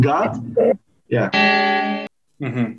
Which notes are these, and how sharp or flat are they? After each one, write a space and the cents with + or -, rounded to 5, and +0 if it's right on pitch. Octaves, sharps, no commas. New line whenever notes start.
G#3 +0 D4 -45 G4 -30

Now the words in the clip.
God. Yeah. Mm-hmm.